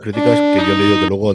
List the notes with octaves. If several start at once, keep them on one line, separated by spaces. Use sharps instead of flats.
D4
D#4